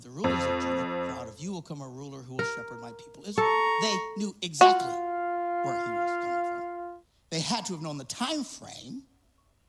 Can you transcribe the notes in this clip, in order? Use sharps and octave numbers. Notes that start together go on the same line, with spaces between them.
F2
A#4
A4 A#5 C#6
F4 F#4 F5